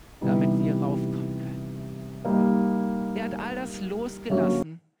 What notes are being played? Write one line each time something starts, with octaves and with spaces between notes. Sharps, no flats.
C3 E3 G3 B3 D#4
G3 A#3 D#4
D3 F#3 A#3 C#4 F#4